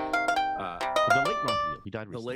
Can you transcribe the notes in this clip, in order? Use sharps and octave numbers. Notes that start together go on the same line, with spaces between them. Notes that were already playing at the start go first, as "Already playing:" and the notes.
Already playing: C3 D#3
F5
F5
G5
C3 G3
D#5
F5
D5
D5